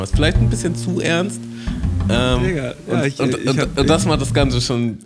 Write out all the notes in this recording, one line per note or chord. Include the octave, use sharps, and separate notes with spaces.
A2
A#2
E2
F2
G2
C#3
D3
E3
G2
A#2
C#3
A#2
C#3